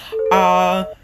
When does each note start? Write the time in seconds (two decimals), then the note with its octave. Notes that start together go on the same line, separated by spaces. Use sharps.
0.12 A4
0.19 C5
0.26 A4
0.33 D#5